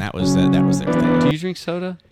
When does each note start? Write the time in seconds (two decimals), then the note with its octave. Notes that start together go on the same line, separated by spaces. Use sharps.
0.20 C#3 F#3 C#4
0.87 E3 B3 D4 B4 D5
1.04 B4 D5